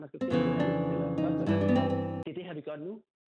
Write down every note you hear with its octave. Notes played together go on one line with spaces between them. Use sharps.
C4
F2 C#3 E3 B3
D4
D#4
G2 E3 E4
D4
B3
C4
C4